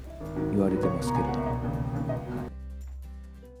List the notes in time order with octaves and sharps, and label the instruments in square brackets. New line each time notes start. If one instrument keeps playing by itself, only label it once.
[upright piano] G#1
G#2 D#3 F#3
G#1
G#2 D#3 F#3
B4
C#2 C#5
B2 A#3
A#5
C#2 G#5
B2 A#3 F#5
E5
E1 D#5
D#2 C#3
E1
D#2 C#3
C#2 D#5
B2 F#3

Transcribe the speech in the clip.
言われてますけれども、は